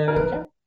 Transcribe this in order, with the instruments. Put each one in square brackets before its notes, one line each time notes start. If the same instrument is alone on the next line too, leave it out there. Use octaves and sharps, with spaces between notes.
[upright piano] A#4
[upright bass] E3 [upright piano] B4